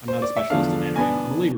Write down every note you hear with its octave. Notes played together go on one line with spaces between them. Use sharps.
C5
D5
E5
E2 D3 F3 A3 D4 F5
B2 B3 D4 G#5